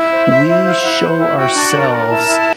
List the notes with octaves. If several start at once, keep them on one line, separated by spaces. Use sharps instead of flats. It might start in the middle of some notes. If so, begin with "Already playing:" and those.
Already playing: E4
C5
C5 E5
E4
C5 F5
E4 F#5
C5
E4
F#4 G5
D4
A#4
A#4
E4 A5
E4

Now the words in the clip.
We show ourselves